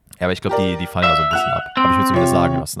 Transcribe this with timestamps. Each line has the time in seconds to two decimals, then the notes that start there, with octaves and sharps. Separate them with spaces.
0.49 G4 A#4 D5
1.03 D5 E5 F5
1.31 F#5 F#6 F7
1.77 C4 D7
2.14 C3 F4 C#5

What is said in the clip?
Ja, aber ich glaube, die, die fallen da so ein bisschen ab. Habe ich mir zumindest sagen lassen.